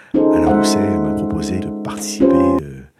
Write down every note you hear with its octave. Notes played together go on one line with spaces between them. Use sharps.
C#4 D#4 F4 G#4 A4 C5
G#3 C5 E5 F#5
C#4 F4 G4 B4 C5